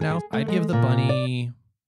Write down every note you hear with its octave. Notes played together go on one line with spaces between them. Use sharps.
G#4
A3
G#3
A#2
D5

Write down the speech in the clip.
now. I'd give the bunny